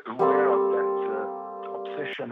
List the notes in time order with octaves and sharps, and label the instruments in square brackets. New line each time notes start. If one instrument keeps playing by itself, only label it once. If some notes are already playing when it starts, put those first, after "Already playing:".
[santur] G3 A#3 C4 A4